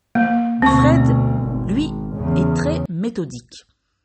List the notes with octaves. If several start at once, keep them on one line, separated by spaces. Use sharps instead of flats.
A#3
D2 B2 C4 C#6
G#1
E2 C#3